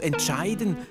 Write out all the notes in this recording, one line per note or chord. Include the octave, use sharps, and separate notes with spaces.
D#3 B3 A#4 A5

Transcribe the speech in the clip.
entscheiden,